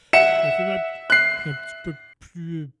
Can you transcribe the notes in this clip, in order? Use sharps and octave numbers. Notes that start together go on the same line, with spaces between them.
E5 F#5 C#7 E7
F#6 C7